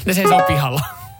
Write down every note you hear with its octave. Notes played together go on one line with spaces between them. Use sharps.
G#4
F#5
C#5